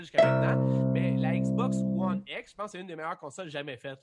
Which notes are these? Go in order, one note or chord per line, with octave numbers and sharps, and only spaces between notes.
C2 E5